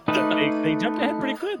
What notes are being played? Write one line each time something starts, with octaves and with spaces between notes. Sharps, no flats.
A3 D#4 B4